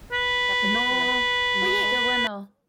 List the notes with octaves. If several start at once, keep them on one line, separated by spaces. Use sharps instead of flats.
B4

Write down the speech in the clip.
la película. no, no, Oye, Qué bueno.